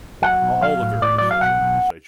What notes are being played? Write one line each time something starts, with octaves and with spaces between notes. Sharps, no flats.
F#3 F#5
B1
F#3 F5
A2
A2 D5
F#3 D5
F5
B1 F#5
B1